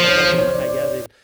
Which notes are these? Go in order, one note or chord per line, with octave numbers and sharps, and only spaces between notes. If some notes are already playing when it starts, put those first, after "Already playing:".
Already playing: F3 C5
C#5
C5
C#5
D5
D5
C#5